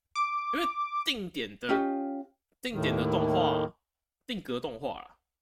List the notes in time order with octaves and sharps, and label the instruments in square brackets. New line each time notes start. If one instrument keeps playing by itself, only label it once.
[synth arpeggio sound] D6
[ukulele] C#4 F4 G4 D#5
[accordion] D#2 A2 D#3